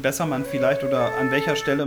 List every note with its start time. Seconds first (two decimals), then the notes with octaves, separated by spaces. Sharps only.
0.21 B4
0.46 C#5
0.72 C#5
0.97 A4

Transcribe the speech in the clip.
besser man vielleicht oder an welcher Stelle